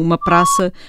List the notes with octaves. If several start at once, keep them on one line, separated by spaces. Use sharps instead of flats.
D6
C#6